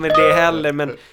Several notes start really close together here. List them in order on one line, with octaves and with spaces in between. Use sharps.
D#5 D#6 C5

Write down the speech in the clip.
med det heller, men,